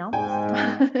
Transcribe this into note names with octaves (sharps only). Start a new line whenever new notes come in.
G#2 G5 G#5